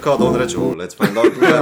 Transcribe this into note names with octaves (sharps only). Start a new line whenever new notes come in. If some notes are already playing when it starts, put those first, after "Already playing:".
D2 C3 F3 A3 F4
C3 E3 B3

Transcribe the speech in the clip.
kao, da on reče: oh, Let's find out,